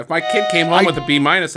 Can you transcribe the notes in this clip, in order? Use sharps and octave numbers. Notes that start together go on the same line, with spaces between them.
D#5 F#5
F4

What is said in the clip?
If my kid came home I- with a B minus,